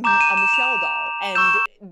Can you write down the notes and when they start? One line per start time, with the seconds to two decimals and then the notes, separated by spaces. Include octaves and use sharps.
0.04 A#5 D6 G6 E7
0.21 D#7
0.37 E7
0.53 F7
1.35 C#6 E6 G6 E7